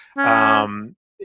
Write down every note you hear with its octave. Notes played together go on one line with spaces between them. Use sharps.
C#4